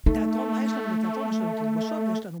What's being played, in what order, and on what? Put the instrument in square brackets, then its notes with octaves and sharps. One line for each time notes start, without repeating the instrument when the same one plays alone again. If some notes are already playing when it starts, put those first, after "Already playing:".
[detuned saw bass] A3 [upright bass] D#4